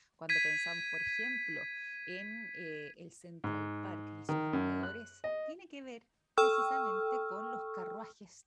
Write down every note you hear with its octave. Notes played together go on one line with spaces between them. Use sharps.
G#6 B6 D#7
G#2
D#3
F#2
F#6
D#5
A4 G5 C#6 E6 F6